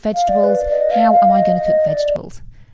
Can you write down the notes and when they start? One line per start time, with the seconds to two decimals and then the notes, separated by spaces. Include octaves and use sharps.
0.14 F5
0.29 D5
0.44 B4
0.58 D5
0.72 D#5
0.91 F5
1.11 F5
1.29 D#5
1.58 D#5
1.87 D5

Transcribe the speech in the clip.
vegetables. How am I going to cook vegetables?